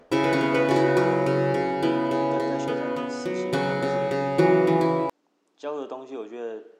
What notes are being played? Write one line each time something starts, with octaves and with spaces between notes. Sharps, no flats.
C#3 E4 E5
B4
C#4 C#5
B3
B3 B4
C#3 F#4
E4
F#3 C#4
C#3
C#3
B3 E4
C#3
C#3
B3
B3
F#3
C#3 F#3 F#4
C#3
C#3
E3 F#3 F#4
E3
E4